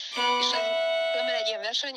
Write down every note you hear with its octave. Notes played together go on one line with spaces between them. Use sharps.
B3 D6
E5 F#5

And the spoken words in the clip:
És ez különben egy ilyen